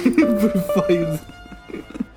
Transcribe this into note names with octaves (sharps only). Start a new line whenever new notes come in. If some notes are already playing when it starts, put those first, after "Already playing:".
Already playing: F4
D5
D5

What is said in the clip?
Free Fire.